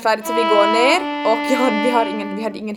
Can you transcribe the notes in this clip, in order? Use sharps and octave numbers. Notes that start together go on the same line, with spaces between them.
E4
D4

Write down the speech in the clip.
färdigt så vi går ner och jag, vi, har ingen, vi hade ingen